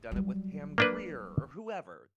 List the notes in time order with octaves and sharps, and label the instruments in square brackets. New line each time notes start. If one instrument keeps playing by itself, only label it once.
[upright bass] F#3 G3
[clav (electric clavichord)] A#3 D4 B4